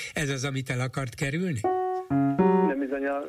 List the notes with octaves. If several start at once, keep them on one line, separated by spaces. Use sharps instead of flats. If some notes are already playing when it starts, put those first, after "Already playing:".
F#4
C#3
F#3 G3